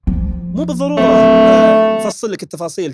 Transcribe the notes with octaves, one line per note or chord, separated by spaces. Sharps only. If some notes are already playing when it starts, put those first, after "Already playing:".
F3
D1 A3